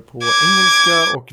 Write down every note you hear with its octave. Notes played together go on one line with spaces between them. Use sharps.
D6 G#6